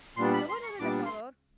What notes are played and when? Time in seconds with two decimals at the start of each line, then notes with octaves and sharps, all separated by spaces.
0.17 A#2 G3 B3 D4 C6
0.33 B5
0.49 C6
0.63 C#6
0.79 A#2 G3 B3 D4 D6
1.06 C6